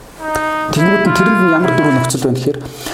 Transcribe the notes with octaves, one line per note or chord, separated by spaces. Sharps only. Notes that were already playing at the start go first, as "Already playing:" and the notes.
D#4
E4
F4
E4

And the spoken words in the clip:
Тэгэнгүүт нь тэрэнд нь ямар дөрөв нөхцөл байна гэхээр